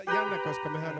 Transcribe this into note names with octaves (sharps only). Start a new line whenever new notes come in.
G4 B4 G5 A#5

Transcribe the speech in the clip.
jännä, koska mehän Ei.